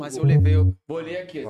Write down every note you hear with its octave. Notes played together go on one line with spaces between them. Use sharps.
C#3
D3
F#2